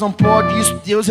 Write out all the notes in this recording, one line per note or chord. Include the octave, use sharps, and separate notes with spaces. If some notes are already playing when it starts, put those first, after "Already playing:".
F2 B2 F3 D5